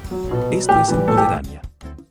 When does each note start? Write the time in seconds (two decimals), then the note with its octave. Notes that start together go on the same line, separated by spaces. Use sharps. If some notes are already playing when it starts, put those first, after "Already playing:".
0.11 F#3
0.31 B2
0.50 F#3
0.69 A2 G4
0.88 E3 G3
1.08 A2 A4
1.17 G4